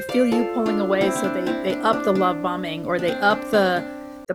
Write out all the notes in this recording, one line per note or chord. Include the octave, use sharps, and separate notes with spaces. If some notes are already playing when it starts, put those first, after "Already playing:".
Already playing: C5
D5 F5
F4 A4
D4 F4
C4 E4
C4
D4
C4 E4
D4
D4
D4
D4
C4
D4
C4
D4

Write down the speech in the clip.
feel you pulling away. So they, they up the love bombing or they up the, the